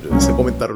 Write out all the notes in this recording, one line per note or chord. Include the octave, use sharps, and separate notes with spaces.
C2 A#2 F#3 A#3 C#4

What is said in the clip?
yo, ese comentario